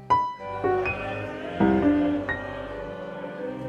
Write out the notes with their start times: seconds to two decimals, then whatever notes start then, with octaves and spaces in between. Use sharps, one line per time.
0.10 B5
0.64 F#4
0.86 D#7
1.60 C2
1.82 D4
2.29 A#6